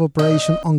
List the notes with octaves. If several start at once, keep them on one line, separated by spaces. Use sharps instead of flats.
D#5